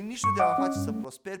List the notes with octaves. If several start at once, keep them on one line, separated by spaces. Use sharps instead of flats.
G2 C#6
D#5 F#5 D6
C#4
G2
A3